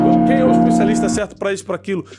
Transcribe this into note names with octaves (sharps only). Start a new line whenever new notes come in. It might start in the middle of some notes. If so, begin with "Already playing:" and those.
Already playing: D#2 C#3 F3 D#4
D#2 C#3 F3